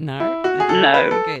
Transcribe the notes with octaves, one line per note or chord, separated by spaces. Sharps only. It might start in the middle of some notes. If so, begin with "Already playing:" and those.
E4
F#4
G#4
A4
B4
A4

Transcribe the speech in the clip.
No. Okay. No, Good.